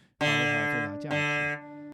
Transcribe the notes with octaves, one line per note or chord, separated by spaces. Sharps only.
D3
D3